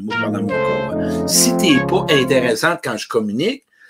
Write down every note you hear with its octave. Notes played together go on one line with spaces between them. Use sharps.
A2 F3 A#3 A#4
C#2 C#3 A3 C#4 A4 C5
F2 C#3 A3 D#4
F3 A3 C4 F4
C#2 C#3 F3 C#5
C#2 C3 F3 C4 F4 C#5